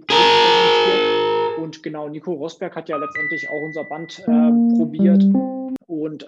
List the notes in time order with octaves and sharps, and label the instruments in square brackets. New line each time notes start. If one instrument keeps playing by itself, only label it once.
[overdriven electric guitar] G#4 A#4
[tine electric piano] D#6
B6
A#3
G3
C4